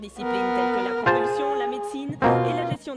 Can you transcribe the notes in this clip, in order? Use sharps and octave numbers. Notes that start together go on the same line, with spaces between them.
B3 A#4
F4 G#4 C5 A5
B2 A#3 C4 F4